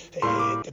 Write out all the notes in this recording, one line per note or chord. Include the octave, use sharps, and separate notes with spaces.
A2 G3 A#3 C6
D6